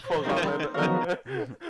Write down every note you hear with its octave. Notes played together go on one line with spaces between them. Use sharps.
A#3 C4 D#4 A#4
D#3 F3 F#3 B3 D#4 F#4 A#4 F5